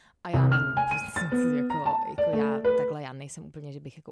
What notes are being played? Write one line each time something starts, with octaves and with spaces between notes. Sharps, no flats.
C2
F6
G#5
D#7
A6
B3
A#5
A5
D5
A3
B4